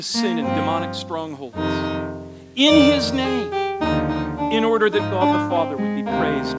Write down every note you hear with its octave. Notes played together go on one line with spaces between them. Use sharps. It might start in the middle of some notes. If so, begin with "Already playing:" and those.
A#3
G2 F3 C4
F2 C3 D#3 D#4
F2 D#3 D5
G#4
G4
D#2 D3 F3 D#4
D#4
D4
G#2 F3 D#4
D4
C4
G#3
D2 C3 D#3 A#3